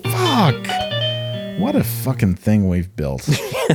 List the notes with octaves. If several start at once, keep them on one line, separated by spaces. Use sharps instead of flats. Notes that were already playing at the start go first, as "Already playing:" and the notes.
A#2 G4
A4
G3 A#4
F#5
D#5
A#2 D5
D#5
G3
A#2